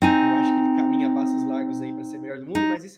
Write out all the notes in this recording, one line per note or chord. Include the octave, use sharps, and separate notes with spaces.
C4 D#4 G#5
D#4